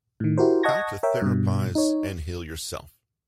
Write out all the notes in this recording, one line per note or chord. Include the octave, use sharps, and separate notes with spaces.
A2 D#3
E4 F#4 G4 A#4 C5
D#5 F#5 A5 C#6 G#6 A#6
A#4 C#5 E5 G5
G2 B2
D#4 C#5